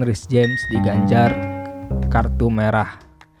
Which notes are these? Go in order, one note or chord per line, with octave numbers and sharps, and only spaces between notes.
A#6
G2
G2
C#4
C2